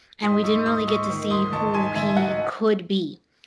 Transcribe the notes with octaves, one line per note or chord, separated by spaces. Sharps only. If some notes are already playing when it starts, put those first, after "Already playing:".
G#2 C6 D#6
G#2 C#6 E6
G#2 C6 D#6
G#2 C#6 E6
D#3
G#2 C6 D#6
A1 A5 C#6
G#2 G#5 C6
A1 E5 G#5
F#3 D#5 F#5